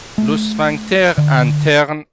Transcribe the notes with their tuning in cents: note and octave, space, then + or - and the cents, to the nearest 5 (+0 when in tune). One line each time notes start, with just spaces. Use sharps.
A3 -40
D3 +15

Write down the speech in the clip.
le sphincter interne